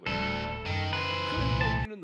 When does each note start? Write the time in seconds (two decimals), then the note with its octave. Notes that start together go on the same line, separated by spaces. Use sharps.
0.06 D1 D2 G3 D4 A4
0.66 F#2 D#3
0.93 E3 B4 C5
1.35 C2 A#2 A3
1.61 A5